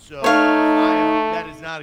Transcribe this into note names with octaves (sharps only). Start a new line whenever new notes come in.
A3 D#4 C#5 F5